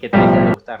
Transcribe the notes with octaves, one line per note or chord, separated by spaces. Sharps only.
B1 A2 F3 G3 G4